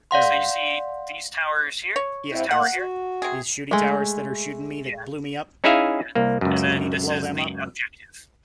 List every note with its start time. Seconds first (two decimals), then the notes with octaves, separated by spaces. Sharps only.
0.11 D5 F5 F#5 C6
1.96 C#5
2.30 C4 E4
2.51 A#3 F#5
2.75 F#4
3.22 C3 G#4
3.71 G#3 A3
5.64 C#4 D#4 E4 G#4 E5 F5
6.15 C2 A#3
6.41 C#2 F#2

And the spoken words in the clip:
There so we you go. see these towers here. Yeah, This tower these- here. These shooty towers that are shooting me that Yeah. blew me up, middle And So then need to blow them the up? objective.